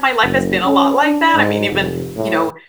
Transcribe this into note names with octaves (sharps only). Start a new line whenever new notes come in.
F#1
C#4
D4
G#2
F1
A2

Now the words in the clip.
my life has been a lot like that. I mean, even you know,